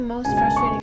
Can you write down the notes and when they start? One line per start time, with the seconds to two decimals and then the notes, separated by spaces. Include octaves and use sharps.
0.25 C#2 B2 G#3 G#5
0.37 G#5
0.41 A5
0.56 C#6